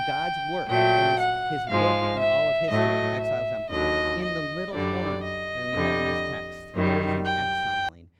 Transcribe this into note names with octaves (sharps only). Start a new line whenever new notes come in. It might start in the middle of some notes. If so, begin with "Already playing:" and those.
Already playing: G5
A#2 F#3 A3 G5
F#5
G#2 F3 G#3 F5
E5
A2 F#3 A3 D#5
E5
D#2 D3 F#3 D#5
D#5
F#2 D3 G3 D5
D#5
F2 D3 G3
F#2 D#3 G3
G5